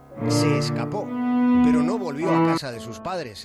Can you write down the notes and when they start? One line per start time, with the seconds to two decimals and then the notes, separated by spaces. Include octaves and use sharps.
0.17 A#2 D3
1.01 B3
2.21 E3 E4